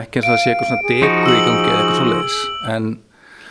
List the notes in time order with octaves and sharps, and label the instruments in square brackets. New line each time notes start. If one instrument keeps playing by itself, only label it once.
[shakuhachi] F5 [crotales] D7
[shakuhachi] G#4
[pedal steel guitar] F3 D#4 F#4
[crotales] E6 F#7